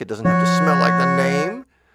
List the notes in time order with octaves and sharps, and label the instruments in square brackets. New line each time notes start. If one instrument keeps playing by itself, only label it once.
[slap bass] F3 [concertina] F#4 C#5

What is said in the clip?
It doesn't have to smell like the name.